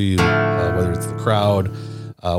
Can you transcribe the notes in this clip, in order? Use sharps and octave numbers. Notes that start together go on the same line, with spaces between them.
A2 D3 F3 A3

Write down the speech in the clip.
you, uh, whether it's the crowd, uh,